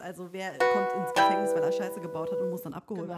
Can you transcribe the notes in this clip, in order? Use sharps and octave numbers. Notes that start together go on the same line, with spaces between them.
F#4 B4
G3 E4 G5